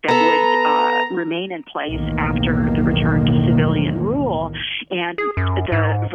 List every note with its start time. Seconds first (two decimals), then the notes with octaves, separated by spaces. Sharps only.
0.08 B3 A4 A#5
1.89 B1 E2 A2 D#3 A#3
5.18 G#4
5.37 F#2
5.72 G#2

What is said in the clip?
that would uh, remain in place after the return to civilian rule. And the